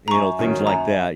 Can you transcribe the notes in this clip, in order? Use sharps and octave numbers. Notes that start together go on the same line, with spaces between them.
A#5
F#2 C#6
D#3 F#3 A#3 C#4
F#2 A#5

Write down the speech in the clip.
you know things like that.